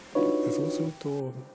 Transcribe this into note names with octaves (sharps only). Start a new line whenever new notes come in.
D4 D#4 F4 F#4 B4 C#5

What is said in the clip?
そうすると